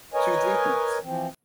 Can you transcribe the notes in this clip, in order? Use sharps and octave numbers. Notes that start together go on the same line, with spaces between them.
A#4 B4 C#5 D#5 G#5
E3 F3 C4